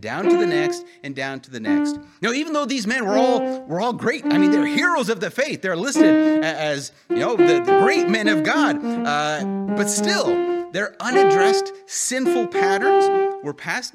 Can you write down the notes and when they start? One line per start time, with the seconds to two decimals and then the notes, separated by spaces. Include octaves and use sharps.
0.24 F4
1.66 D4
3.09 C4
4.24 D4
5.95 D#4
7.10 F4
7.39 F4
7.67 G4
7.96 F4
8.25 D#4
8.54 D4
8.83 A#3
9.39 G3
9.68 G#3
9.97 G#3
10.25 F4
11.11 G4
12.25 F4
12.54 G4
12.83 G4